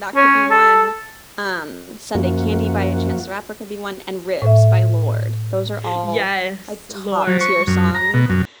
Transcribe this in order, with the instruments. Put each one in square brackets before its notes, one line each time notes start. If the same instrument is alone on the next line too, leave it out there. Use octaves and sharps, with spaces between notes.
[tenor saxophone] C#4
A4
[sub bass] F#2 [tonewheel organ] F3 A#3 F#4
[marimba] A2 E5
[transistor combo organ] F#3
C#6
F#2
A#5
B2
F#2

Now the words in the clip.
That could be one. Um, Sunday Candy by Chance the Rapper could be one, and Ribs by Lorde. Those are all yes, like top tier songs.